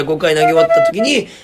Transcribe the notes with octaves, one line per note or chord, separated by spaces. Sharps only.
F5
E5
E5
E5